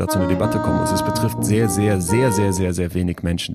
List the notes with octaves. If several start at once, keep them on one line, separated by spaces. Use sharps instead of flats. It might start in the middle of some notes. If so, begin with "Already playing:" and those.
D#4
F3 C#4
A#1 D#4
A#1
A#1
A#2
A#1
A#1 G4
F3
G3 A#4
G3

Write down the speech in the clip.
dazu eine Debatte kommen muss. Es betrifft sehr, sehr, sehr, sehr, sehr, sehr wenig Menschen.